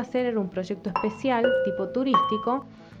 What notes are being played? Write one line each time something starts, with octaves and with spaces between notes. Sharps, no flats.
B5
C5
C#6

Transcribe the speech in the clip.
hacer era un proyecto especial tipo turístico